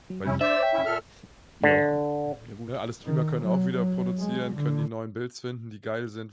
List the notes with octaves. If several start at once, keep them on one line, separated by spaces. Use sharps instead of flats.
F#3
F2 C3 G3 C#4 E4
D4 C5 D5 E5
C#5 G5
C#4 E4
A#2 A4 F6
D3
D#3
F#3
F#3
G#3
D3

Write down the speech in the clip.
weil, ja, keine Ja. Ja, gut. Ne, alle Streamer können auch wieder produzieren, können die neuen Builds finden, die geil sind,